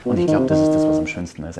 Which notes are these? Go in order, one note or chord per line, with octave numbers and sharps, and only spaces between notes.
B2
F3
D#3
C3
D#3